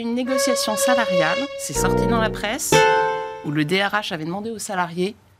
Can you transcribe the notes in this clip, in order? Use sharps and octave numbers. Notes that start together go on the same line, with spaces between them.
C#5
C#5
C#5
E1 B1 A#4
A4 C5 F#5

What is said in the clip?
une négociation salariale, c'est sorti dans la presse, où le DRH avait demandé aux salariés